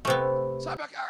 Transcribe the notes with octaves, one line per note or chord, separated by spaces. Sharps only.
C3 A3 B3